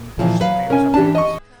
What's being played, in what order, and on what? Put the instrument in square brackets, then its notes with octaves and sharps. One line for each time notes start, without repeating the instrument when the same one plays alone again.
[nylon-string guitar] A#2 E3 F3
F#3 B4 F5
[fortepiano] C#4 G#5 [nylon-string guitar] A#4
[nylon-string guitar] E3 A5 [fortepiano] D4 G4
[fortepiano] D#5 C#6